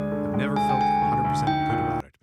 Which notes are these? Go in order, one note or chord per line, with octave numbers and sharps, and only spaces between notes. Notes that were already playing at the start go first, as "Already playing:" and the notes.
Already playing: D2 G#3 D5
D3
G#3
D2 G#5
G5
D3 G#5
D2
D2
D#4 G5
A#2